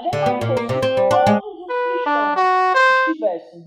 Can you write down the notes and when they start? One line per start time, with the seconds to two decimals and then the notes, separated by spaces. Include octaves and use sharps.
0.13 D3
0.26 B3
0.41 A#2
0.57 A#3
0.69 C3
0.82 C4
0.97 G3
1.11 D4
1.27 G#3
1.69 B4
2.06 D4
2.36 F#4
2.75 C5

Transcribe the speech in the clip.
já imaginou se todos os cristãos estivessem